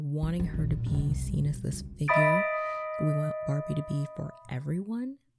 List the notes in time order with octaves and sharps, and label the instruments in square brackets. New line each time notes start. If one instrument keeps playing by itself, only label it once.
[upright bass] E4
D#3
A#1
A#2
E1
C3
C2
G#1
D#1
C#2
[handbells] D#5 E5 B5 D#6 A6 D7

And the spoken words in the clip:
wanting her to be seen as this figure. We want Barbie to be for everyone.